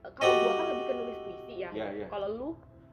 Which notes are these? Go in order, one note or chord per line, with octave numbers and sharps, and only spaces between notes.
F#4 G4 A4 D#5